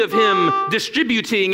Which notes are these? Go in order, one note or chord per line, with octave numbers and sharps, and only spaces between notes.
G4